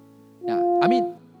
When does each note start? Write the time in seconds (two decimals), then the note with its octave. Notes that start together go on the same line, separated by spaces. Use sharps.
0.44 F4